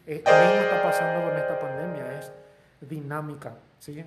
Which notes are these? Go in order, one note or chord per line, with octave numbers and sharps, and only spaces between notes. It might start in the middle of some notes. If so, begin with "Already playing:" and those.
G#4 A#4 C5 D5 D#5 G5